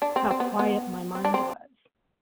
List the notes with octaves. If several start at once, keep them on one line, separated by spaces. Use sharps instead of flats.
D4
C4
C4
B3
B3
C4
D4
C4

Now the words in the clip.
how quiet my mind was